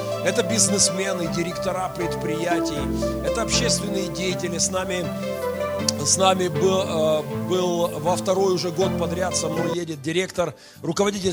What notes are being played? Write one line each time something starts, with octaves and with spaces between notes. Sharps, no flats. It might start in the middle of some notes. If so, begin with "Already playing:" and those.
Already playing: A2 G3 C5 D5
E5
E5
A2 G3 D5
C5
D5
D5
C2 C3 G3 E5
D5
C2 C3 G3 A4
E4
C2 C3 F3 A3 E4
D5
C5
C2 C3 F3 A3 D5
F2 C3 G3
F2 C3 G3 E5
C5
B4
D5
G2 D3 A3 C5
G2 D3 A3
A2 E3 A3
A2 E3 A3
F2 C3 F3 A3 D5
C5
C3 F3 B4